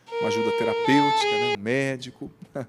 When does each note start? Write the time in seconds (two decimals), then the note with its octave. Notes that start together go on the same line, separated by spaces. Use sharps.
0.11 A#4
0.85 A4
1.21 G#4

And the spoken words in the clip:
uma ajuda terapêutica, né? um médico,